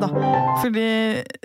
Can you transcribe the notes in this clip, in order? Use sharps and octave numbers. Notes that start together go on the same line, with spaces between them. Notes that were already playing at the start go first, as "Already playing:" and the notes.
Already playing: D3
G3 C4
G5
C3 A5
C6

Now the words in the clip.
da. Fordi,